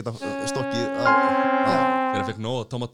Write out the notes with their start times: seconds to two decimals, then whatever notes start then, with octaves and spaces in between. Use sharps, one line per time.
0.22 C#4
1.06 C4 G#5 C6 F6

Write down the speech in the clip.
geta uh, stokkið á, á. Þegar að fekk nóg að tóma